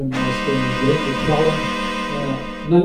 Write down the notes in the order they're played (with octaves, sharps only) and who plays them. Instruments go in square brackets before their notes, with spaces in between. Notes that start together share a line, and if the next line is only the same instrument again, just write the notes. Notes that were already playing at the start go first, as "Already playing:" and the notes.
[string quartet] G3 A#3 D#4 B4 C5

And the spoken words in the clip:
onde nós estamos lendo, fala, uh, na